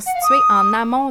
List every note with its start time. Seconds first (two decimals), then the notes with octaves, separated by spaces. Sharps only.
0.06 F#5
0.15 F5
0.23 D#6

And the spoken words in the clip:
situées en amont